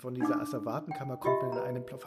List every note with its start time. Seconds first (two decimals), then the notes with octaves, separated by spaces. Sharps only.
0.21 D4 D#4 F5 D6
0.91 G5
1.24 E4 F4 G4 D#5 E5
1.52 B4 A#5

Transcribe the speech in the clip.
Von dieser Asservatenkammer kommt man in einen auf